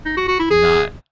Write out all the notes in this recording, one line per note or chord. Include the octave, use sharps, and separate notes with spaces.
D#4
F#4
F#4
E4
G#4